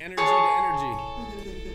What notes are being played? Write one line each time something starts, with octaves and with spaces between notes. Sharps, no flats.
G#4 C#5 A5